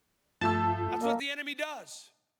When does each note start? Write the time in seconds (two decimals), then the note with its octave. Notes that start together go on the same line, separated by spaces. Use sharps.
0.41 G2 F3 A3 F4 A5 E6
1.01 A#3 D#5